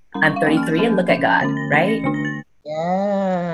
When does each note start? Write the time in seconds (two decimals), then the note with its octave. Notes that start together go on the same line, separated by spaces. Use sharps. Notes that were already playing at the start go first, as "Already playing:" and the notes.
0.14 G3 C#4 A#5
0.26 C#6
0.36 F5
0.46 E3 A#3 C#4 G5
0.57 F6
0.63 A6
0.67 G6
0.78 F3 A#3 C#4
1.09 F3 C#4
1.41 D3 A3 C#4 A6
1.57 A#6
1.72 E3 A3 C#4 A#6
1.88 C#7
2.04 D3 A3 D4 C#7
2.14 A#6
2.25 A6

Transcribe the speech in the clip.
I'm 33 and look at God, right? Yeah.